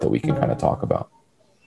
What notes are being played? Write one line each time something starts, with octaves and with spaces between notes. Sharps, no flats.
D#3
C#4
C#3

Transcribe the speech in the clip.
that we can kind of talk about.